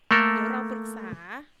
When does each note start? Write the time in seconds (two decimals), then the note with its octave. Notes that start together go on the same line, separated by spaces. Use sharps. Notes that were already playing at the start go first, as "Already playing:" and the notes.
0.11 A3 A#3 A4 A#4